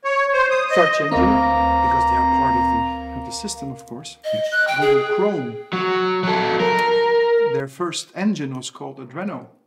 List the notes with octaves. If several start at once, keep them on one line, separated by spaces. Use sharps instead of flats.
C#5
C5
D#6
D#5
D2 A#3 C4 B4 A#5
D#5
F#6
G5
G#4
F#3
F#3 A4
A#4